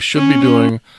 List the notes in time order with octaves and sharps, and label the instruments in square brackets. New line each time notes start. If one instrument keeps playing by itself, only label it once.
[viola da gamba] C#4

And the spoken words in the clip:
should be doing,